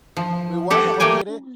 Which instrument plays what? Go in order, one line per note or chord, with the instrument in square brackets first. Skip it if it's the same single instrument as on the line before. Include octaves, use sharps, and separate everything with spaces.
[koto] F3
G4 A4 C#5 F#5
G3 A3 A#3 G5 G#5